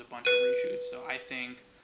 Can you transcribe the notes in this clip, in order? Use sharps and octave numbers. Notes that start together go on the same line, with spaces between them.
B4 D#7